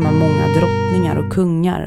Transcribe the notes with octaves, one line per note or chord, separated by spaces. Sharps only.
G2 B2 A#4